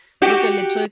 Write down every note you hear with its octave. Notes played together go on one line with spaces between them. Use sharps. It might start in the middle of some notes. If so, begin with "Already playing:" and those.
F#4 G4